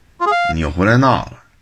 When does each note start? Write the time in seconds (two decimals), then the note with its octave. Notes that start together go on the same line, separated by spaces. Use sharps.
0.21 F4
0.26 G#4
0.32 F5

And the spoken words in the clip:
你又回来闹了。